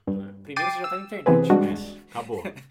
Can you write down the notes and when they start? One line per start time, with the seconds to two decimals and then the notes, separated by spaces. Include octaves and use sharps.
0.07 G2
0.56 G5 D6 A6 C7 D#7
0.84 E6
1.26 C3 E3 B3 C4 G#4 B4
1.50 G3 G#3 D4 F#4